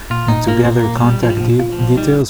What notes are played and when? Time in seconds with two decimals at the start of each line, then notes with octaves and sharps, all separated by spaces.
0.10 A#2 F4
0.28 A#2 D#4
0.47 A#3 F4
0.65 A#2 C4
0.72 A#3
0.85 A#2
0.97 G3
1.03 A#2
1.23 F3 F4
1.30 G3
1.37 A#2 F3
1.59 F4
1.72 F3
1.79 A#2
1.97 G3 D#4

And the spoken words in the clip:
and to gather contact de- details